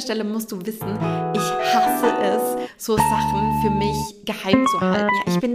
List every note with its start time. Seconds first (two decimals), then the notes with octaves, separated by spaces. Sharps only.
0.81 A1
1.00 E3 E4 F#4 G#4
1.36 F#4 D#6 G#6 E7
1.59 E5 F#5 G5 G#6 A#6 D#7
1.86 B3 D4 E4 G4
2.03 C#4 D#4 F#4 B4 A5 B5
2.98 D2 A5 A#5
4.53 C4
4.66 C#6
4.82 F#3
4.94 G#3
5.09 B5
5.27 F3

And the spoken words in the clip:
Stelle musst du wissen, ich hasse es, so Sachen für mich geheim zu halten. Ja, ich bin